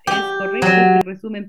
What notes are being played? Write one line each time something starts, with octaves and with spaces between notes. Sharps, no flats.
G4
F#3